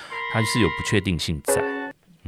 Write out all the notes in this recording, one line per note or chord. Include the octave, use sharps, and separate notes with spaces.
A#4 B5 C6
C#4 F#4 G#4 B4 A5